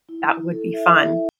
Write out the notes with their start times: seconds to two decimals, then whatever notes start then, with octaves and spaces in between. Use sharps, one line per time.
0.09 E4
0.31 E4
0.52 A4
0.74 E5
0.96 E4